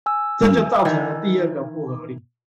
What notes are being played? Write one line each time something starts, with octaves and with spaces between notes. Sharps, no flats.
G#5 E6
D#3 E3